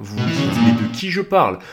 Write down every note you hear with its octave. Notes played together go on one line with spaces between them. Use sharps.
B2
E3
C#3
G2
A#2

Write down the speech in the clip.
Vous vous dites, mais de qui je parle?